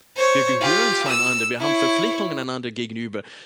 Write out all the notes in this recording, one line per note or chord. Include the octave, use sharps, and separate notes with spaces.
C5 C#5
F4 G4
E6
E4 C#5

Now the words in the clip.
Wir gehören zueinander. Wir haben Verpflichtungen einander gegenüber.